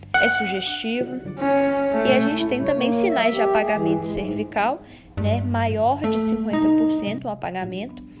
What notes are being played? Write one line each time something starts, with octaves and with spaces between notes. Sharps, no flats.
F#5
C#4
A3
E4
A2
C#5
A#3
E5
G4
G#4
E3
G#3
G#2
G2
A3
D#4